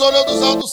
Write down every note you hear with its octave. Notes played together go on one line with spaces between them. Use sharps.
E5
A2 F3 D5
C5